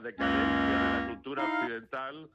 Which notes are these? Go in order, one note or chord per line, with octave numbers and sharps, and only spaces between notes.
C#2 F#2 G#3 A#3 C#4
D#4 E4 F5